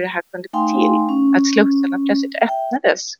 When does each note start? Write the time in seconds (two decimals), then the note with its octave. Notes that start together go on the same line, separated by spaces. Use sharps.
0.53 A3 D#4 F5 G5 G#5 C6
1.09 C#4
2.47 E5 G5